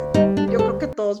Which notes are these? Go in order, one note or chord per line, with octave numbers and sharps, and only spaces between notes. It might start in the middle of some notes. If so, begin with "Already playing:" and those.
Already playing: D2
G3 D#4
D4
D2
A4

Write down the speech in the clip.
yo creo que todos